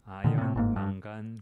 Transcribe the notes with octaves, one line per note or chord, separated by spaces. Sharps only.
A#2 D3 D#3
A2 C3
G1 G#2 A#3
G2